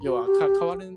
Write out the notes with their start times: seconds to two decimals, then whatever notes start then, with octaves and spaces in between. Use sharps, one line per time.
0.05 F#4
0.25 G4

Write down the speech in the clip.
要はか変わ